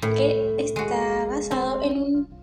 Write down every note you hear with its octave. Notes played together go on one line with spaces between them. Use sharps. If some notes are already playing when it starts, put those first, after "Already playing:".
A2
G#3 F#4
C4